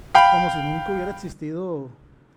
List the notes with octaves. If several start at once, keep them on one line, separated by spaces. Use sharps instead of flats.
F5 G5 B5